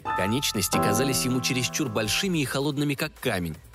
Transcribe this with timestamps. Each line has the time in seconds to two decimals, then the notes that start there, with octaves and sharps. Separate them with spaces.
0.05 A5 D#6 E6 A6
0.73 E3 B3 G4 C#5 C6 E6